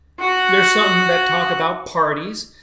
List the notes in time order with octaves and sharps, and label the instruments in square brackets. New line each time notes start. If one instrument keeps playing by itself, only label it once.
[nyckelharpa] F#4 F#5